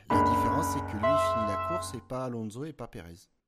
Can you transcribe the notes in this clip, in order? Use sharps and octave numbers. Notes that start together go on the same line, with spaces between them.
F#1 C#2 D4 B5
E5 C6